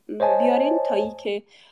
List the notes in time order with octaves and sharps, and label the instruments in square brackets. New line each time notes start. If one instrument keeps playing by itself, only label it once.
[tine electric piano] C5 C#5 D#5 G#5 A5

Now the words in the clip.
بیارین تا ای که